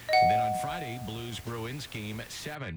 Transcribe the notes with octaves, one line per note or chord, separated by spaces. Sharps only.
D#5 F#5